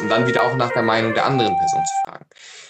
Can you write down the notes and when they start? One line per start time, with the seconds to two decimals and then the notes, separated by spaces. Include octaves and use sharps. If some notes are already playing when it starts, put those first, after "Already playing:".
Already playing: A#4
0.59 C5
0.70 A#4
0.81 A#4
0.93 C5
1.01 D5
1.10 C5
1.27 G5
1.88 G5